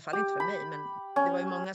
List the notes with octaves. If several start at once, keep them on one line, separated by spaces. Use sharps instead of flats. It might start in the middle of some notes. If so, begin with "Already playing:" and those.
G4
B5
C#4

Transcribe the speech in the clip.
fall inte för mig, men det var ju många